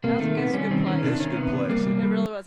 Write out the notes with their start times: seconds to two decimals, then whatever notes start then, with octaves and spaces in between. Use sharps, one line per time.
0.04 C3 A#3
0.20 D#3 A3
0.37 C3 B3
0.54 G3 C#4
0.70 D#3 C4
0.86 D#3 C#4
1.03 C3 D4
1.20 D#3 C#4
1.37 C3 B3
1.54 C3
1.69 G3 A#3
1.86 G3
2.03 G3